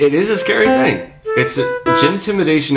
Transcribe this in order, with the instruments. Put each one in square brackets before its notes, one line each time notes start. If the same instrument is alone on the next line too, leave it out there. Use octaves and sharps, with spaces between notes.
[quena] C5
[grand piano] C4
[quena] A4
B4
[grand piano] E4 [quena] B4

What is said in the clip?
it is a scary thing. It's a, gym intimidation